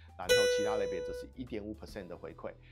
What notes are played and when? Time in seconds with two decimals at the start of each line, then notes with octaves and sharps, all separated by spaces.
0.29 B4